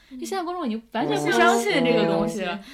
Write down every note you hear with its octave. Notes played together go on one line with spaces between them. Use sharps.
D3
A#3
E3